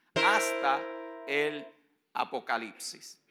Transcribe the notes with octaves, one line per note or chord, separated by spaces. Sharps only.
E4 A#4 C5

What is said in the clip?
hasta el Apocalipsis.